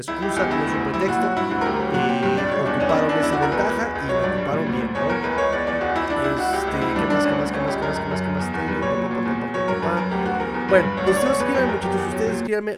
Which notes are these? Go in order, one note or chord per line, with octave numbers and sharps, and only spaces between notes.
C#2 E4
C#2 G4
E2 G4
E2 E4
D2
D2
G3 E4
A#2 F#4
F#3 F#4
G2 E4
D2 F#4
A#4
D2 G4
F#3 G4
A#2 F#4
F#3 G4
G2 G4
C#2 D5
C#2 C#5
E2 D4
E2 C#4
E4
E2 D4
E2 D4
C#2 E4
F#4
C#2
A#4
E2 B4
E2
C#2
C#2
F#3 C#5
G2 D5
G3
A#2
D2
D2
E2 C#5
E2 A#4
C#2 B4
C#2 C#5
E2 D5
E2 D5
C#2 F#4
C#2 E4
C#2 D4
C#2 E4
C#2 F#4
C#2 G4
D2 E4
D2 E4
G2 D4
G2 D4
D2 C#4
D2
C#2 C#4
C#2 G4
F#2 A#4
F#2
F#2
F#2
E2
E2
G3 B4
A#2 C#5
F#3
A#2
E2
E2
F#3 C#5
G2 A#4
F#2 B4
F#2 A#4
D2 G4
D2 F#4
E2 A#4
E2
G2 B4
G2
D2 C#5
D5
D2 C#5
E2 C#5
E2 B4
F#2 G4
F#2 A#4
E2 G4
E2
F#3
A#2